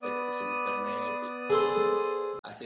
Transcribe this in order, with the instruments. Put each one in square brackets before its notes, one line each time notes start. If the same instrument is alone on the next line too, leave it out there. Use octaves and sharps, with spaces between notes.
[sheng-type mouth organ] B3 D5 D#6
[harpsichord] G#4 A4 C5